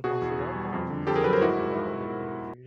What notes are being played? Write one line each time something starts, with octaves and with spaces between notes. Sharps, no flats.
B2 F#4 G#4
E2
E2
G3
F2
D3
F2 G4 A4
G#4 A#4
F#3 A4 B4
A#4 C5
G#2 E4 F#4
G#2
G#2